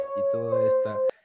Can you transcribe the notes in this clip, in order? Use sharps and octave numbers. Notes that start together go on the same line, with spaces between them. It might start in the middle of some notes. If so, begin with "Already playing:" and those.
Already playing: C#5
C#5
C5